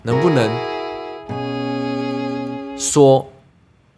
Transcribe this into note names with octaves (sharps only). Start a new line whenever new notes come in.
E4 F#4 G#4 A#4
B2 C#4 G#4 G#5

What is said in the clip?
能不能说？